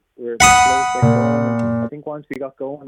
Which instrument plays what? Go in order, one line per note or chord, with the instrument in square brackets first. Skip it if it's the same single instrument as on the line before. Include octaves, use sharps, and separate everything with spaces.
[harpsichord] F#5 B5 D#6
[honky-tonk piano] A#2